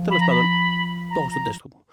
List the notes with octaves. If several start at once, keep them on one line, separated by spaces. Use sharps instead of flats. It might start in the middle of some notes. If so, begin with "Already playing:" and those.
Already playing: F3
B5
A#5
B5
A#5
A#5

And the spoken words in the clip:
Τέλος πάντων, το έχω στο desktop μου.